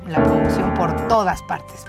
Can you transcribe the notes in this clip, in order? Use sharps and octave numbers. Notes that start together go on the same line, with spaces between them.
E1 D#2 D#3 A3 C#4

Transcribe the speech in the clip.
promoción por todas partes.